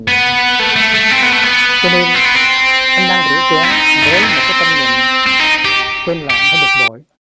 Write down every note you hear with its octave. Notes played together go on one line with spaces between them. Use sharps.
B3
A3
A3
A3
C4
B3
A3
B3
C4
B3
C4
E4
D#4
A3
B3
C4
C4
D#4
G4
G4